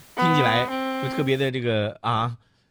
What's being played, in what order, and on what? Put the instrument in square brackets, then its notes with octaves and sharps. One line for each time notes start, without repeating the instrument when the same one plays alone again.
[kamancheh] B3
C4